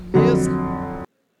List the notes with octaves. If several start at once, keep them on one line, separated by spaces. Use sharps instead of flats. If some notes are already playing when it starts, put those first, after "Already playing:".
F2 D3 F#3